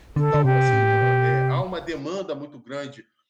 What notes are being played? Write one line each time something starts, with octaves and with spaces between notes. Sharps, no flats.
D3 A4
D3
C3 G4
B2
A2
B2
C3